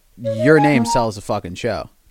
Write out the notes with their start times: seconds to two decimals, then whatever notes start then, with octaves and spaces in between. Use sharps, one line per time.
0.25 C#5
0.38 D#5
0.57 G#5
0.74 A#3
0.86 A#5